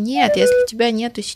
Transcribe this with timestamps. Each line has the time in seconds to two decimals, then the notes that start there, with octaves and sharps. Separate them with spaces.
0.16 F#5
0.27 D5
0.39 B4